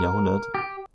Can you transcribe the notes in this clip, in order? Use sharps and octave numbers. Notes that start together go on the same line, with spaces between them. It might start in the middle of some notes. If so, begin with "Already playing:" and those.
Already playing: A#4
G4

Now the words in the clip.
Jahrhundert